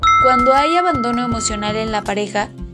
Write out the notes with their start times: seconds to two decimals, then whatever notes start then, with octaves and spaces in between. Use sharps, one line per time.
0.03 E6 C7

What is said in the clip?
cuando hay abandono emocional en la pareja,